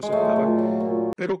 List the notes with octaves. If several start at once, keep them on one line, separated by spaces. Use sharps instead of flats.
G#3
F#3 A3
A#2
F#3
A#2